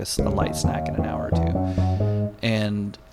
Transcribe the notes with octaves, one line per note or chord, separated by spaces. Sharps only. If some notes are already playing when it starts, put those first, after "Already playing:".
C#2 C#3
D#2 D#3
D#2 D#3
D#2 D#3
E2 E3
F#2 F#3
F#2 F#3
G#2 G#3